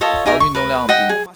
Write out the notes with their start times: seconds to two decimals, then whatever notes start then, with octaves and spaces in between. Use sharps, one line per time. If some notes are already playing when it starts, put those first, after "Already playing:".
0.01 F4 A4 C#5 D#5
0.26 D#4 G#4 A#4 E5
0.40 C#6
0.55 A#4 B4
0.89 D#5 F#5 G5
1.09 G#4